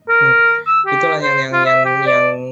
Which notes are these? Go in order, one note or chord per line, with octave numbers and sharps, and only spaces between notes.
A#4
E6
G4
C5
F4
E5
G4
D5